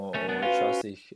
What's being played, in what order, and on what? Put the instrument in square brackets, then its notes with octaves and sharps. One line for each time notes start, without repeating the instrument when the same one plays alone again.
[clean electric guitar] A3 C#4
B3 D4
[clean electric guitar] C#4 F4 [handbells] F#4 B4 F5